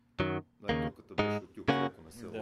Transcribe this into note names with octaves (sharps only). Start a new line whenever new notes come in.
F#2 D#3 F#3
D#2 C#3 A#3
G#2 G#3 D#4
C#3 A#3 C#4 F#4